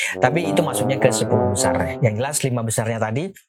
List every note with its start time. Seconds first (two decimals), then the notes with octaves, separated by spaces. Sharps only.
0.14 F#2
0.42 G2
0.71 G#2
0.99 A2
1.28 B2
1.57 C3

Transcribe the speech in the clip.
Tapi itu masuknya ke 10 besar. Yang jelas lima besarnya tadi